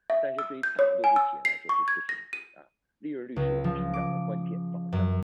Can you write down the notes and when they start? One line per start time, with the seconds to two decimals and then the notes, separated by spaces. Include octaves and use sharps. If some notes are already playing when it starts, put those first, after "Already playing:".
0.10 E5
0.39 E6
0.63 G6
0.79 C#5
1.04 G#5
1.16 E6
1.45 C7
1.69 C#6
1.88 G#6
2.09 A#6
2.33 D#7
3.36 C#2
3.64 F3
3.94 D6
4.92 F#2